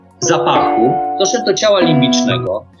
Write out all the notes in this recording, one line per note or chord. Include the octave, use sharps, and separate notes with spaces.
F4 B4
D4 F4 A4 F#5
B3 E4 F4
B2 D#6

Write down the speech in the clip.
zapachu doszedł do ciała limbicznego.